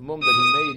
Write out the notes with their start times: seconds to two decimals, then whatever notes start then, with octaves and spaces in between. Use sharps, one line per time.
0.23 D#6